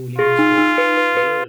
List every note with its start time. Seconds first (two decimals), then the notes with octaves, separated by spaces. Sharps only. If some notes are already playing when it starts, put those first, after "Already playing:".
0.18 F4 G#4
0.39 D#4
0.58 D#4
0.78 B4
0.97 B4
1.17 B4